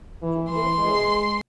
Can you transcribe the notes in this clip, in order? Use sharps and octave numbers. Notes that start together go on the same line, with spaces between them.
E3
E3 C6
G#3